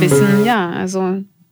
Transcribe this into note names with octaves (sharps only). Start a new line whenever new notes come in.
C#3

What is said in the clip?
wissen, ja, also